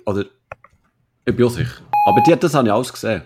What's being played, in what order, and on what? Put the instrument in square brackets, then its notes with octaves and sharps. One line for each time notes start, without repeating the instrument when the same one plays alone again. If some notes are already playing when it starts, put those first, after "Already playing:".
[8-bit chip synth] G#5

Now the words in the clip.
Oder. Ich bin auch sicher. Aber die, das habe ich alles gesehen.